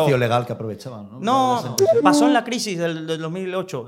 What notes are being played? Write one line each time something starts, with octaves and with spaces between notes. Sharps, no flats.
G4
E5
A#4
D4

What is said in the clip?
vacío legal que aprovechaban, ¿no? No, pasó en la crisis del, del 2008.